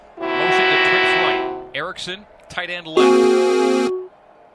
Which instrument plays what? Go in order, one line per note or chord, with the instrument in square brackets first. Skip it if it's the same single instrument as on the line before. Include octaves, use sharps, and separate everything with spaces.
[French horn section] D#2 C3 E4 F#4
[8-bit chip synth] A#3 C4 G#4 [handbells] F#4